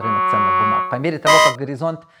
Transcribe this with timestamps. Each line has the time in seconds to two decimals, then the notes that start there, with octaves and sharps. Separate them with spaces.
0.02 F#3
1.27 D#5 B5 C6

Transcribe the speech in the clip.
рынок ценных бумаг. По мере того, как горизонт